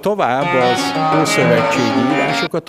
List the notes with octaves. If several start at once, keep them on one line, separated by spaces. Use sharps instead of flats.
F3
F#3
C#4
D#3
A2
G#3
E2
A2
C#4
C3
C#3
A#3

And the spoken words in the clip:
tovább az Ószövetségi írásokat,